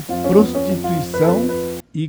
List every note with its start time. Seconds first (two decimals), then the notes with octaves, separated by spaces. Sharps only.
0.09 F2 F3 F4
0.24 C#4
0.39 B3
0.55 C#4
0.68 F2 F3
0.84 F4
1.14 B4
1.23 A4
1.28 F2 F3 B4
1.49 B4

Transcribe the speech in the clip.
prostituição e